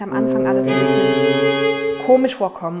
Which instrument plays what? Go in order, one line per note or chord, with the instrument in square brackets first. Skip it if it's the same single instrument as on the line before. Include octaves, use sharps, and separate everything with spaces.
[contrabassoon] C3 [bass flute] C5
[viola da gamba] C#3 G#4 [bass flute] A4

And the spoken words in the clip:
am Anfang alles ein bisschen komisch vorkommen.